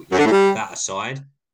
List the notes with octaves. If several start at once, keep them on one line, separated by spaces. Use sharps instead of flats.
F#2
D3
A2
G3